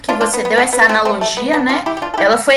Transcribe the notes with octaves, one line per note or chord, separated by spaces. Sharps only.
D4 F4
D4 F4
B3
B3
A3
B3
A3 C4
A3 C4
A3
B3
B3 D4
D4 F4
E4 G4
G4
D4 F4
A4
E4 G4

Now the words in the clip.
que você deu, essa analogia, né? Ela foi